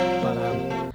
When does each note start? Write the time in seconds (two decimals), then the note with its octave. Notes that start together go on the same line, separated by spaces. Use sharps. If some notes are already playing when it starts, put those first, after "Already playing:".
Already playing: C2 F3
0.21 A#3
0.51 C3
0.70 A3